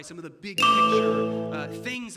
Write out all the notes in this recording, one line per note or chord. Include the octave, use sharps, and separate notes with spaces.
A2 E3 D6 E7 F7
A4